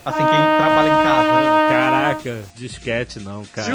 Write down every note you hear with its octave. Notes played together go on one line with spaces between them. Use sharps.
D#4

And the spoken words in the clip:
Assim, quem trabalha em casa. Ah, Caraca, disquete não, cara.